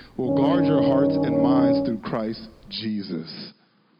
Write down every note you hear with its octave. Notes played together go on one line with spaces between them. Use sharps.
G2 D#3 C#4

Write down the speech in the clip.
will guard your hearts and minds through Christ Jesus.